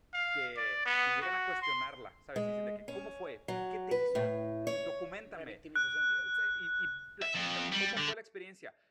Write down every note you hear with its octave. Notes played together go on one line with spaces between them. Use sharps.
F5
D5
B3
F#4
C6
G#3
C#4
F#3
B4
A2
C#5
F#6
E5
F2
G3
D3